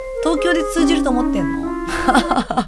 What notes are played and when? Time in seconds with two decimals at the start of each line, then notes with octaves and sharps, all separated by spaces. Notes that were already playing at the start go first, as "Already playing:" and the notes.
Already playing: C5
0.14 A#4
0.36 G#4 C5
0.58 G#4
0.78 C#4 G4
1.07 D#4
1.20 C#4
1.35 E4
1.63 E4 F4
2.06 E4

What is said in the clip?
東京で通じると思ってんの？